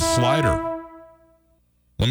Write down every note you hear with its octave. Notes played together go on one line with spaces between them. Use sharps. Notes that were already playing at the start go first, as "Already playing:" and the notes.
Already playing: E4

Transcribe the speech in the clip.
slider let